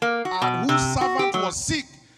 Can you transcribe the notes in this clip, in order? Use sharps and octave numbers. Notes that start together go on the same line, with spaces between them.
A#3
F#4
B2
C3
F#4
G4
F#3